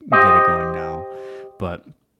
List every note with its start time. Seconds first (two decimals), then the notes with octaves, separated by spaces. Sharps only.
0.12 G4 C5 D#5